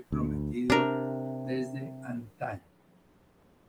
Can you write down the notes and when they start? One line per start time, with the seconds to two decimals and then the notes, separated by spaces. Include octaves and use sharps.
0.12 D2
0.70 C3 D4 A#4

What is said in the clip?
prometido desde antaño.